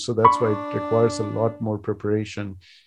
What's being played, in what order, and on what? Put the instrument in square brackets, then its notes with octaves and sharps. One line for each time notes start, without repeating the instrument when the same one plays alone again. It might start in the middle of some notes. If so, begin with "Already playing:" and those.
[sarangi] D4 [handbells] B5 C#6